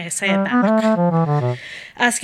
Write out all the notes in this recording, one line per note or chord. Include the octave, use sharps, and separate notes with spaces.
G3
B3
G3
A3
A3
F3
E3
D3
B2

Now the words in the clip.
I say it back. Ask